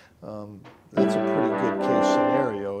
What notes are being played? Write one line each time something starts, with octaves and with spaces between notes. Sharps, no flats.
A2 G3 E4
G2
E2 C4 D4